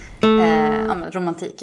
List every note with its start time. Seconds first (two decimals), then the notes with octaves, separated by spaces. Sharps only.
0.23 A3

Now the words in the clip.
eh, romantik.